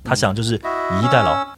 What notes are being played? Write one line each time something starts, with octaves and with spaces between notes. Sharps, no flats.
E4 F#4 D#5 E5
C#4 E6